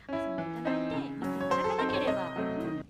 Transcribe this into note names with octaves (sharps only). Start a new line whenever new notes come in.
C#4 E4
E3
C4 D#4
C#3
F#3 C#4
C#5
F#3 C5
A4
C4 D#4 C5
C5
C#5
C3 D#5
F#3 A3 C4
D#3